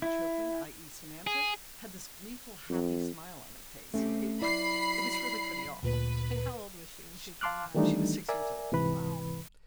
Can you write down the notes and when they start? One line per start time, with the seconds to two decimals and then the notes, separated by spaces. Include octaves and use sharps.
0.02 E4
1.27 G#4
2.70 F2
3.94 C3 A3 C#4
4.42 F#3 E4 D5 B5 C7
5.83 D2 A#2 B4
7.41 F5 A5 C6 D6 F6 F#6
7.74 D#3 E3 G3 A3 D4 D#4
8.29 A#4 D5 E5 G#5
8.72 C2 G#2 C3 E3 B4 B5